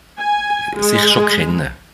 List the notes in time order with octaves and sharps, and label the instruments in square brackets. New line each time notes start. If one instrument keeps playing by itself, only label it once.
[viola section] G#5
G#3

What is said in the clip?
sich schon kennen